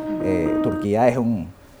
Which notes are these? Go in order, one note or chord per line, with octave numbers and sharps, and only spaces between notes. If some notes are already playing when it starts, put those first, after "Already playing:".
Already playing: D#4
D#4
D#4